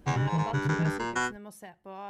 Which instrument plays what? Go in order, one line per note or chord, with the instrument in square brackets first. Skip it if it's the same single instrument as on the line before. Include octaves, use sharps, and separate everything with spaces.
[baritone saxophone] E2 [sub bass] C#3
[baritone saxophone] G2 [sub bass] B2
[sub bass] C#3
[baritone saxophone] G#2
[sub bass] E3
[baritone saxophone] G#2 [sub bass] D#3
[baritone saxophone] G2 [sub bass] C#3
[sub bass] C#3
[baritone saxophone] G2 [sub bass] D#3
[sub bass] E3
[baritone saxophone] G2 [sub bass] D#3
[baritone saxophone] A#2
B2